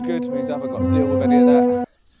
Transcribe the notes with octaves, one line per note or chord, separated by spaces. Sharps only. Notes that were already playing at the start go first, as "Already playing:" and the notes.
Already playing: B3
C4
G2 C4
B3